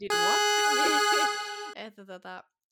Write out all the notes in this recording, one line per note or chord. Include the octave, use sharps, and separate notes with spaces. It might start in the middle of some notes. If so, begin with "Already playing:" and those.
G#4 F#6